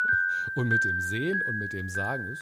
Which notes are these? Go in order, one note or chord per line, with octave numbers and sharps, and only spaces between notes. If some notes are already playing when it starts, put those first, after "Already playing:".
Already playing: F#6
G6
G6
G#6
G6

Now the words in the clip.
und mit dem Sehen und mit dem Sagen.